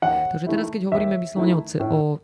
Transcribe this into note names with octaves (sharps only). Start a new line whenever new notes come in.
D#2 F#5
D#3 A3 E4
D#2 E5
D#3 A3 E4
A2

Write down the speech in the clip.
Takže teraz, keď hovoríme vyslovene o, o